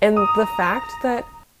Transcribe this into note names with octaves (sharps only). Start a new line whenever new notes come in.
A#5 D#6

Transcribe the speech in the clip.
And the fact that